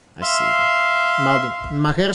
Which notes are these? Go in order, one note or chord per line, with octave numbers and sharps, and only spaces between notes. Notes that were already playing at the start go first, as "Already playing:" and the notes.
E5 F5 C6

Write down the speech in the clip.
Ассирии. Малбим. Махер